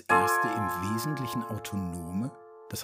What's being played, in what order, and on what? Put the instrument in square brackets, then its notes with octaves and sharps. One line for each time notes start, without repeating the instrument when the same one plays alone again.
[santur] F4 A4 D5 G#5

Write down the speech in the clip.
erste im Wesentlichen autonome, das